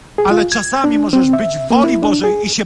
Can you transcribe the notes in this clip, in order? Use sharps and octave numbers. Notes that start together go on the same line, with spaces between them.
G#4
F4
G#6
D4
C4
E5
A#3
E4
D4
G#4